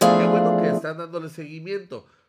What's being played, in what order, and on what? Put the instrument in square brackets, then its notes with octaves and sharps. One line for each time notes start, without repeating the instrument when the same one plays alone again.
[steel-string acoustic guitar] E2 F3 A3 D4 G#4 F5